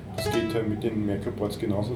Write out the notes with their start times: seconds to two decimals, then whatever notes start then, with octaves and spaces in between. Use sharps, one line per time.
0.18 E5
0.26 G#4
0.33 E4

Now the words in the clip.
Das geht halt mit den Merkle-Boards genauso.